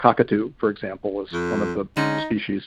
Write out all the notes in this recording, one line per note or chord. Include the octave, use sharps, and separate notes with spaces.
F2
D3 G#3 C#4 D#4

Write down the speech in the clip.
cockatoo, for example, is one of the species